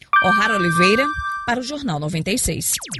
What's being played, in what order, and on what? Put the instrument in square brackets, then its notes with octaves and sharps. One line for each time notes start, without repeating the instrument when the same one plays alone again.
[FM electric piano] D6 G6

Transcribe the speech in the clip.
O'Hara Oliveira, para o Jornal 96.